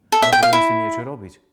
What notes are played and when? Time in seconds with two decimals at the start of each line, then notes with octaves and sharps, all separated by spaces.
0.12 A4
0.22 E5
0.33 G5
0.43 F5
0.53 E4